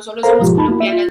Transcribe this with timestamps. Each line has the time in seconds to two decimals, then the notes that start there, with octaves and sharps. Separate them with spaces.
0.23 A4 A#4 C5 F5 A#5
0.39 G#2 B2 F3 G#3 F4 G4
0.55 C2 F2 D#4 A5 B5
0.68 A#3 E4 F#4
0.80 E5
0.93 F4